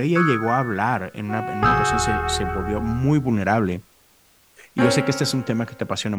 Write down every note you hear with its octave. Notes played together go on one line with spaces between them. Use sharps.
C#6 D#6 E6 F#6 G#6 C#7
F#6 A6
F#4
A1 C3 F3 G#4 D#6 E6 G6
D#1
C4 C#4 A#4 C#5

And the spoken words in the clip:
ella llegó a hablar en una, en una ocasión, se, se volvió muy vulnerable y yo sé que este es un tema que te apasiona